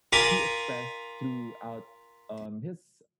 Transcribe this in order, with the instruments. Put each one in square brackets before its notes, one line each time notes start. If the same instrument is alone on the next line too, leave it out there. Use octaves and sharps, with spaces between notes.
[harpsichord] F4 A#4 G#5 B5 D6